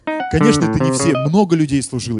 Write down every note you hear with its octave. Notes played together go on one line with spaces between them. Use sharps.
D#4
F#5
D3
A2
C3
C#3
D#5